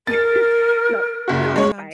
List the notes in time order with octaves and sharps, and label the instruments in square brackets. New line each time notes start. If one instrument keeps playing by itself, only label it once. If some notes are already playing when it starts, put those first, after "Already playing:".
[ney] A#4 [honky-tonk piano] A6
[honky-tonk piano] F#1 F#4
G#3 C#5